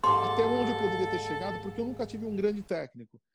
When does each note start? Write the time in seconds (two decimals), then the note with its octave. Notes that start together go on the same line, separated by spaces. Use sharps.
0.04 D#2 G#2 A4 A5 C6 D6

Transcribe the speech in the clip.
até onde eu poderia ter chegado, porque eu nunca tive um grande técnico.